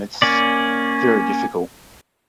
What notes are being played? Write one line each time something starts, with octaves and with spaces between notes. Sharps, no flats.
A#3 C#4 D5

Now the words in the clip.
It's very difficult